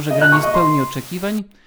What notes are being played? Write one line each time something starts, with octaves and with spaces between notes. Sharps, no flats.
D#5
F#6
C#6
D#5
C6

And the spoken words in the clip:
że gra nie spełni oczekiwań